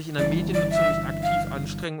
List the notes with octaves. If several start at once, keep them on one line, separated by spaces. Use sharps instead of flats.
G1 G2 E3 D5
D5
E5
F5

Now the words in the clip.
ich in der Mediennutzung mich aktiv anstrengen